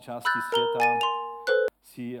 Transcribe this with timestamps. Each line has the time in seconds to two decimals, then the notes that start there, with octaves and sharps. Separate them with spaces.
0.25 B5 E6 F#6 G6 A6
0.52 A#4 A#5 G7
0.80 G#5 A6 D#7
1.01 C6 F7
1.47 A4 B4 C5 F#6